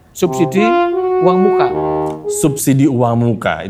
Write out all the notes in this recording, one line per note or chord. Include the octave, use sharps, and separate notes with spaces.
C3
F4
F#4
D#2
G#4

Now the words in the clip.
subsidi uang muka subsidi uang muka.